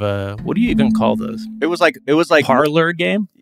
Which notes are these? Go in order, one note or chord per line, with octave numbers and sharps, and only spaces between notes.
F3
A3 C4